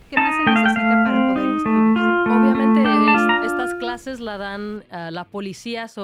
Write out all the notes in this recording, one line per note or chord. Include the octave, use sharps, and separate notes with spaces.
D#4 A5
A3 G5
F5
G5
A3 F5
C4
D#4
A3
F4
A3
A3
D4 G5
A5
F4
A#5